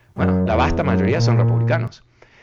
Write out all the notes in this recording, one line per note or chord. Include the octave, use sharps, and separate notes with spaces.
F#2
E2
F#2
A#2